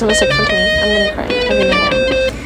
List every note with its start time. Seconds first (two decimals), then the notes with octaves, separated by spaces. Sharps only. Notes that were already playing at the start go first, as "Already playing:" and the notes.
0.10 D#5
0.22 C5
0.30 D5
0.50 D#5
1.31 B4
1.51 C5
1.63 C5
1.72 D5
1.92 C5
2.12 C5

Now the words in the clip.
gonna stick front of me. I'm gonna cry every night now.